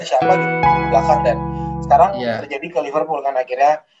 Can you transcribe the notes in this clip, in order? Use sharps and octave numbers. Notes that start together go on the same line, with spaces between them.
E3 B4 F#5
C#2 G#5 B5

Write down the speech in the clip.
siapa gitu mundur ke belakang dan Sekarang yeah. terjadi ke Liverpool kan akhirnya